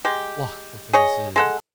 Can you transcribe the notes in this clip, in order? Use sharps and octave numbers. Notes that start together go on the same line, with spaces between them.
G#3 G4
G#4 C#5 D#5
G#3 A4 F#5